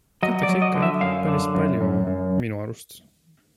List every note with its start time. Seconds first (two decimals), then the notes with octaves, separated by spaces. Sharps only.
0.23 F#3 D#5
0.43 D5
0.49 F#3
0.62 D#5
0.75 D3
0.82 E5
1.01 F#2 F5
1.28 D3
1.55 F#2
1.81 F#2
2.07 F#2